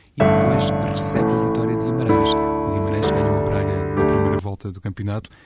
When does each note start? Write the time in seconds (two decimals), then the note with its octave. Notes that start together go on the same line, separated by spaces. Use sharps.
0.20 A1 G2 D3 A3 E5
1.14 A1 A2 E3 A3
2.09 D2 D3 A3 E4
3.02 D2 D3 G3
3.97 D2 D3 A3 G4